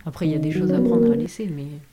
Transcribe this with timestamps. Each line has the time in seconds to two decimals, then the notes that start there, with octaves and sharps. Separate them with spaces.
0.25 D#3
0.55 F#3
0.69 C#4
0.78 B3
0.85 A#3